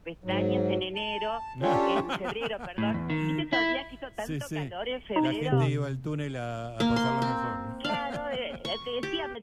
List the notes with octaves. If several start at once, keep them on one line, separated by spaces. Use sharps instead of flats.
G#2 F#3
A5
C#4 D4 F4 G4 A4 C#5
A2
E2
D#3
E4
D#4
C3
A#3
C6
C4
F5
C#6
G4